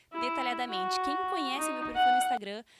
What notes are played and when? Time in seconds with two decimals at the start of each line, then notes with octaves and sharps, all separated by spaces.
0.13 E4
0.70 F#4
1.56 D#4
1.95 F#5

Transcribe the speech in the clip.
detalhadamente. Quem conhece o meu perfil no Instagram